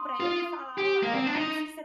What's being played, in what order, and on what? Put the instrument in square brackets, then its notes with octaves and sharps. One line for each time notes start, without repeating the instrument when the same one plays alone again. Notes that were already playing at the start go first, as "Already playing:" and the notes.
Already playing: [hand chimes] C6 D#6
[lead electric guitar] F4
G4
A#3
C4
D4
D#4